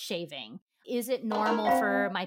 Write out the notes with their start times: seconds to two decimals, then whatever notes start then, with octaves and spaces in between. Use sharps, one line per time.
1.32 B3 D4
1.46 D4 E4 A#4
1.65 C4 D5 F5 F#5 B5